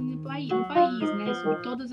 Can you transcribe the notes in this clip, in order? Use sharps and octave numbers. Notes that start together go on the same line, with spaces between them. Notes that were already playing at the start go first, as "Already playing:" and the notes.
Already playing: D#3
F#3 F#4
F#3 F4
F3 D#4
F3 B3
D#3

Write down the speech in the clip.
no, no país, né, sobre todas